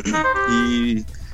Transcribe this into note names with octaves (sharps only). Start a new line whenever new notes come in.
D#4
C5
G4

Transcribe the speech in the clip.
y,